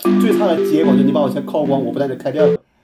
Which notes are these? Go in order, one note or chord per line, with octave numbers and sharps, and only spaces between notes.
G3 B3 D4 F4
F4
G4
G3 B3 D4
F3 B3 D4
F3 A4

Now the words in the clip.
最差的结果就你把我钱扣光，我不带你开店了。